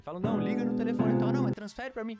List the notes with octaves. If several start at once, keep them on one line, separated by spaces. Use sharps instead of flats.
B2 G#3 B3 D4
C3 G#3 B3 F4